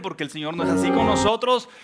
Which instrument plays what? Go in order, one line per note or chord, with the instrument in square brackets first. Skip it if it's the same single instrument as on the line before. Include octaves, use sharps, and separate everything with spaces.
[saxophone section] F#2 [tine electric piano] C#4 A#4
[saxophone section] C4 G4 G#4
[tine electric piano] G1 F2 A#5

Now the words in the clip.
porque el Señor no es así con nosotros.